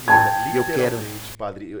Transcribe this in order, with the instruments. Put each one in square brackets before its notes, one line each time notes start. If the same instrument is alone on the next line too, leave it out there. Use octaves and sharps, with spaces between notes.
[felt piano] G5 A5 G#6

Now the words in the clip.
vida. E eu quero. Literalmente, padre.